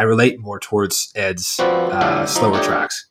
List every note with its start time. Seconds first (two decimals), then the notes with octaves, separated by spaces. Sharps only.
1.59 F3 C4 F#4 B4 D5
2.01 A2 D3 G3 D4 E5
2.36 F3 D#4
2.53 A3 D4 G4 C#5 D#5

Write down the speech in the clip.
I relate more towards Ed's uh, slower tracks.